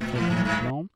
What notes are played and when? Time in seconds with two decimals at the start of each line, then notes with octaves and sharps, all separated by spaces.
0.01 A#2 A3
0.15 A2
0.20 F3
0.30 G#2
0.36 F#3
0.40 G#2 G3